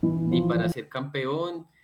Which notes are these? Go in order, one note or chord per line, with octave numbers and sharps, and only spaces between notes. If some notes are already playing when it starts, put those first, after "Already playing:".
E3
F3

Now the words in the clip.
ni para ser campeón,